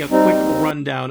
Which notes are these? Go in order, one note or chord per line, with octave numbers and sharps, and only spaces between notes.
G3 C4 D#4
D#2